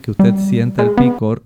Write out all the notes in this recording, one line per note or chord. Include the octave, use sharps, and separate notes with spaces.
G3
G#3
B3